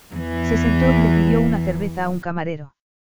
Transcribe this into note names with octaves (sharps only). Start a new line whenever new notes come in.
E2 E3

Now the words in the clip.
Se sentó y le pidió una cerveza a un camarero.